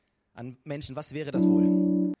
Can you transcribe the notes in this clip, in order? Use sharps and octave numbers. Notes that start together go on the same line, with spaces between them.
F#3 D4 E4